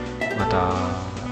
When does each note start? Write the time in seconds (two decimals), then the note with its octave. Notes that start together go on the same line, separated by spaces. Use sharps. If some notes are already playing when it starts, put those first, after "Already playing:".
0.21 E5
0.31 G4
0.40 A4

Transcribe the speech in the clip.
また